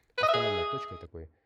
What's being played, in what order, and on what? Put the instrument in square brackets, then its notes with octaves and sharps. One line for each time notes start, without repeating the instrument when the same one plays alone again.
[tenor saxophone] B4
D#5
E5
G#4